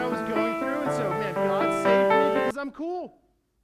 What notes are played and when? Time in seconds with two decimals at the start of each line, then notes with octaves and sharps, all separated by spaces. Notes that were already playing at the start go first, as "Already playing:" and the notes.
Already playing: E3 A3
0.12 A3
0.36 E4
0.61 C4
0.86 D3
1.11 A4
1.36 G3
1.61 E4
1.85 G3
2.10 A4
2.35 C4